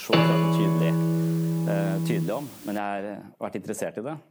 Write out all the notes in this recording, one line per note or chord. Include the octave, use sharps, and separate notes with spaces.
E3 E4 G#4 B4 C#5 D5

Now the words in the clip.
så klart og tydelig, eh, tydelig om, men jeg har vært interessert i det.